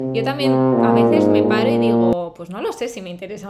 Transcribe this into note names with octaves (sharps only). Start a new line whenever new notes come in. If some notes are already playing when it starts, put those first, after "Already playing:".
Already playing: C3
C3
A#2
G#2
A#2